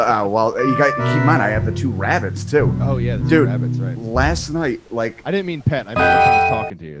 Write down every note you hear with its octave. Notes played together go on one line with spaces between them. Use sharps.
D5
B2 A#4 B4 E5
G2 A#2 C#3 F3
E1 B2 D3 F#3
B2 D#3
A#1 D#2
F2 E4 G4 A4 D#5 F#5 D#7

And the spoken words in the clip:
Uh, well, you got keep in mind. I have the two rabbits too. oh yeah, the two Dude. rabbits, right? Last night, like I didn't mean pet. I meant which one was talking to you.